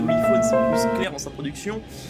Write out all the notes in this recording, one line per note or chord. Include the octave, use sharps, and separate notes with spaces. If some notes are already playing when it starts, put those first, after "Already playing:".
Already playing: A#2
E5
A3 E5
A#2 C5
A#4
A3